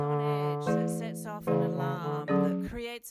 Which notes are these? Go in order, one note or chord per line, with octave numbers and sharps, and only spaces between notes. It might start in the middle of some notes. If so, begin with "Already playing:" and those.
Already playing: D3
E3 A3 E4 G#4 D5
C#3 E3 A3 E4 G#4 D5
C#3
D3
D3 F#3 C#4 G#4 D5